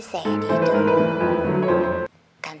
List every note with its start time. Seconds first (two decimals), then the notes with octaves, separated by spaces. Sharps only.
0.25 G#2 A4
0.49 E3 A3 C5
0.62 B4
0.72 G#2 A#4
0.87 B4
0.96 E3 A3
1.21 F2
1.44 D3 F#3 A3
1.63 C#5
1.68 F2 C5
1.84 C5